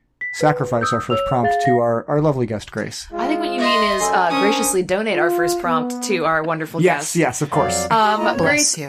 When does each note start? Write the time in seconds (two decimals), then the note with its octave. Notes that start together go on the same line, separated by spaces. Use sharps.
0.21 B6
0.41 B4
0.81 D#6 E6 G6
1.10 C#5 E6 F7
1.43 G#4 F5 A6
1.64 F5 A#6
3.12 G#3 F4
3.58 D#5 E5 C6
4.00 F#2 A4 G#5
4.30 C#4 D4 A#4 C5 D#6
5.13 F4
5.65 B3
7.53 F2 F#3 D5 F5
8.03 G4
8.18 A#3 E4 F4 D#5 A#5
8.33 E2 G2 C3 C#5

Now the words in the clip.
sacrifice our first prompt to our, our lovely guest, Grace. I think what you mean is uh, graciously donate our first prompt to our wonderful Yes, guest. yes, of course. Um, Bless Grace, you.